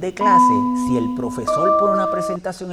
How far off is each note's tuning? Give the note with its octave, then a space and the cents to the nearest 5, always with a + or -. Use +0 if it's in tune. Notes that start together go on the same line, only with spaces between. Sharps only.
B3 +15 B5 +20
E4 -10 D#5 +0 D6 +0